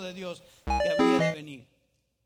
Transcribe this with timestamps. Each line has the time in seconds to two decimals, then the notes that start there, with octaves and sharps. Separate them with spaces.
0.67 C2 G#5
0.80 D5
0.99 C4 E4 G#4
1.19 E3 D#5 C7